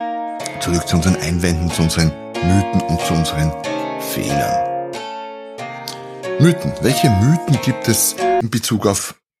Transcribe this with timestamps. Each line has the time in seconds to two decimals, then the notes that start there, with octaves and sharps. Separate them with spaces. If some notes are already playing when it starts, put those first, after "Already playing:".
Already playing: A#3 D#4 A#4
0.40 C#3 F3 A3 D#4
1.05 D#3 F#3 A3 C#4
1.69 A2 A3 C#4 A4
2.34 A#3 C#4 F4 A#4
2.99 D#3 A#3 C#4
3.64 C3 D#3 A3 C#4
4.29 C#3 F3 A#3
4.93 A3 C#4 A4
5.58 C3 D#3 A#3
6.23 F#3 A3 C#4
6.88 F3 A#3 D#4 A#4
7.53 D#3 A3 C4
8.18 F#3 A#3 F4